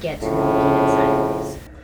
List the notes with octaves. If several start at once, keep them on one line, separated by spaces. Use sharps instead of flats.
F2 A2 C#3